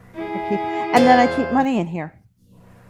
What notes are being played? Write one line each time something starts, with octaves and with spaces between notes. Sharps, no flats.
E4 G#4
E2 C5 F5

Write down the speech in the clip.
I keep, and then I keep money in here